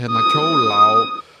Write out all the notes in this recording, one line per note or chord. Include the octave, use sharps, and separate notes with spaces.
D#6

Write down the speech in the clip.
hérna kjóla á